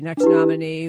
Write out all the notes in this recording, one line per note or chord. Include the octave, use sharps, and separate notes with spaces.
D4 E4 G4 B4